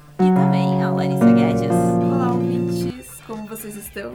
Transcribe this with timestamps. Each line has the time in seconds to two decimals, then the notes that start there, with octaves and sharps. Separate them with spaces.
0.19 F#3
0.36 C#3
1.21 A#2
1.70 F3